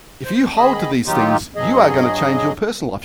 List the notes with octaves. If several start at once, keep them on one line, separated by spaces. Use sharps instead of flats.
C5
D#3 G#4 D#5 B5
D#3 F#3 A#3 D#4 F4 G4
G2 F#3 G#4 D#5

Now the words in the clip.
if you hold to these things, you are going to change your personal life.